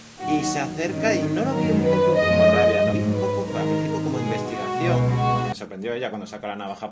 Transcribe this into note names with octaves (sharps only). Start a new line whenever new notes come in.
D#2 D#3 F#3 F#4
G#1 F#2 D#3 F#3
F#2 D#3 F#3 A#4
B4
F#2 F3 G#3 D#5
A#1 G#2 F#3
B4
G#1 G#2 D#3 G#3 A#4
B1 B2 G#3 G#4
F#4
C#2 B2 G#3
F#4